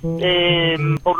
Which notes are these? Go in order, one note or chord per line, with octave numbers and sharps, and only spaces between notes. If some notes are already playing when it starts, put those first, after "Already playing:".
E3
D#3
D#3
D3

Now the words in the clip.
Eh, por